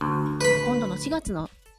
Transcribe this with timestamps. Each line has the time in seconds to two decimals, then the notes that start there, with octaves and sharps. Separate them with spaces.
0.01 D2
0.41 B4 B5